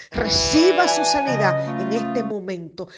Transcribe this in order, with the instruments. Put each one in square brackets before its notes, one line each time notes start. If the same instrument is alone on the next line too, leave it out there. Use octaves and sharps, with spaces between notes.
[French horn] E3 [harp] G3 F#4
[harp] D5 B5
[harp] B4 F#5 A5 [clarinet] G#5
[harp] C#3 F3 F#3 [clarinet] D#5
[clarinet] A3 [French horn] F4
[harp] D#6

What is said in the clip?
Reciba su sanidad en este momento.